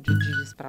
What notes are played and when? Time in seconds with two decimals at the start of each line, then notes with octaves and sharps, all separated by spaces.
0.08 G#2 D#3 F#6
0.21 G#6
0.33 F#6